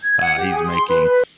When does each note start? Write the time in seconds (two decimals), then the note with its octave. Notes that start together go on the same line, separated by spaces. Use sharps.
0.03 G#6
0.22 F#5
0.37 G4
0.51 G#4
0.67 C6
0.89 B4
1.03 B4